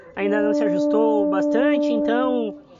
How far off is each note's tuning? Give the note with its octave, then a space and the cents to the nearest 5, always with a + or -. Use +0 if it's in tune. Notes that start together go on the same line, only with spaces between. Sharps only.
D4 +5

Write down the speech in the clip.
ainda não se ajustou bastante, então